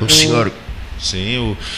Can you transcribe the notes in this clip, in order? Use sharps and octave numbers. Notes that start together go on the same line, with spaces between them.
D#3